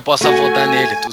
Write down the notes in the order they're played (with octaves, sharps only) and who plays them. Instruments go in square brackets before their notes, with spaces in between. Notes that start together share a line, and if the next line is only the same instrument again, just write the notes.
[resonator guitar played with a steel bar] A3 F#4 [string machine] G#5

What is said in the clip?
possa votar nele. Tu